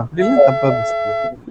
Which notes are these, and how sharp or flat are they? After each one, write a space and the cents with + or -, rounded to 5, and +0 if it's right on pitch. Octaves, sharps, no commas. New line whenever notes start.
A4 -40 E5 +35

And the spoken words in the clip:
அப்படிலாம் தப்பா பேசுறது.